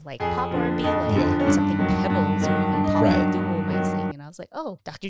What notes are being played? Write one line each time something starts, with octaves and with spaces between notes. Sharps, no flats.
F2 G#4
D3 F3
F2 D#4
D3 F3
C#4
G2 D4
D#3 F#3
G2
D#3 F#3
G2 D4
D#4
D4
D#3 F#3
G2
D#3 F#3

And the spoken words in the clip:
like pop R and B, like Yeah. something Pebbles or even Paul Right. Abdul might sing, and I was like, "Oh, Dr.